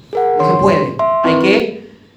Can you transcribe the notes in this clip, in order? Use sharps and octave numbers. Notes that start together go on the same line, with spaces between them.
G#4 A#4 F#5
C#5 C6
E5 C6
C4 E4 B4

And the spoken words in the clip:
No se puede. Hay que,